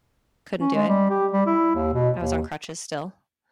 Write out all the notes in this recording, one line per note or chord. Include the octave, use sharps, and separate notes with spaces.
C#4
G#3
G3
G4
G3
E4
D#2
B2
D#2